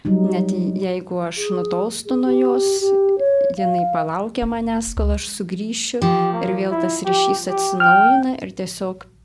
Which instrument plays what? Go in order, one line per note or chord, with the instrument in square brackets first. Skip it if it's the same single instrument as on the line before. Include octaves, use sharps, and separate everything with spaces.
[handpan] F#3 G3 D#4
[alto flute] G#4
G#4
G4
G4
C#5
F5
[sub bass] F#1
C#2
[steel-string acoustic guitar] F3 [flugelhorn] G4
[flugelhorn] A#3
E4
G4
G4
[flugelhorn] G5 [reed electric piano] F6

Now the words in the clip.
net jeigu aš nutolstu nuo jos, jinai palaukia manęs, kol aš sugrįšiu ir vėl tas ryšys atsinaujina ir tiesiog